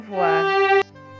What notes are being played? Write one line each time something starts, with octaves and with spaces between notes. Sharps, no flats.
G4